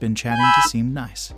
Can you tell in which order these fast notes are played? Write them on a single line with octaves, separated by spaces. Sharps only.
G#5 G6 B5 E6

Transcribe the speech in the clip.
been chatting to seemed nice.